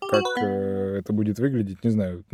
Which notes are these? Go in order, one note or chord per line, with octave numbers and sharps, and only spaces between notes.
G4
F#4
B4
B3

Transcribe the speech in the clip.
Как э, это будет выглядеть, не знаю.